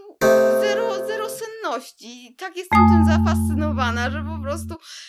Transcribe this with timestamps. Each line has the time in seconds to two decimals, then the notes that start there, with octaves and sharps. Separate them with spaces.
0.22 C3 A3 D#4
2.72 F2 A3 G#5 D#6